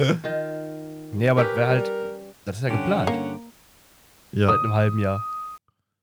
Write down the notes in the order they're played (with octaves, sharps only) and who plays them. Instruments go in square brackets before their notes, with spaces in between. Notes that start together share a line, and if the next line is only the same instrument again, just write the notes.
[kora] D#3 F4
[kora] C#4 G4 B4 [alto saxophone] A#4
[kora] G3
[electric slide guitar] G2 D3 G4 [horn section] C#4 F#5
[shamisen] A#3
[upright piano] D#6